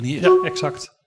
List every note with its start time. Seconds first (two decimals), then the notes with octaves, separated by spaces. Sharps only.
0.24 F#4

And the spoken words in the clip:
niet is. Ja, exact.